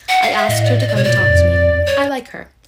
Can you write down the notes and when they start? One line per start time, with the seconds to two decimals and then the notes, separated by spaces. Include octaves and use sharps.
0.09 F#5
0.22 F5
0.36 E5
0.49 A2 D#5
0.64 D5
0.80 D#5
0.88 D5
0.95 B2 C#5
1.04 A#2 D5
1.18 G#2
1.30 F2
1.86 C#5